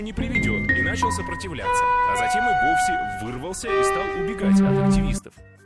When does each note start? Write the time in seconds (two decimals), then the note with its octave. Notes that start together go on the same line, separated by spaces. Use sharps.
0.18 D1 C4
0.35 G1 G#2 B2 C7
0.69 F2 C4 A#6
1.02 B5
1.63 B4
2.17 F#5
3.64 G4 D#5
4.42 G3
4.66 C#3
4.94 F1